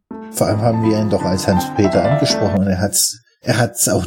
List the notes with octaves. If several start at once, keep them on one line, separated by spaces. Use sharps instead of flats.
A3
F2
A5
F3 B5
D3 A5
A5
C4 G5
G5
E5
E2 F5
D5
E5
A3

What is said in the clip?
Vor allem haben wir ihn doch als Hans-Peter angesprochen und er hat's, er hat's auch